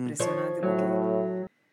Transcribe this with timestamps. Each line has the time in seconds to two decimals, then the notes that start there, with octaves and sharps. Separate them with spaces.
0.19 F3 C#5
0.63 A2 F#3